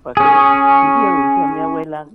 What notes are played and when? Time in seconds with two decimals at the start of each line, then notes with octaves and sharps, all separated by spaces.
0.17 C#4 G#4